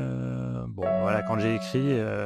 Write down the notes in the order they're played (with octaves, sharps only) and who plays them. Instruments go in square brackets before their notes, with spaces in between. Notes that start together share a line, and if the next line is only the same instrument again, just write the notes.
[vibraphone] F#3 [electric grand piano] C#5 E5